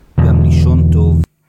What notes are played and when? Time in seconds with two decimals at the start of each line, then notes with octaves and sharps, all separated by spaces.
0.18 E2 B2 D3